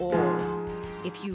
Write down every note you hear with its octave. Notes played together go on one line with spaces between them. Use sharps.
G#2 F3 G#3